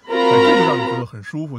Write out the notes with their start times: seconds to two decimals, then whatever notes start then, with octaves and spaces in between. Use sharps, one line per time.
0.11 C4 F4 F#4 A#4 A#5 B5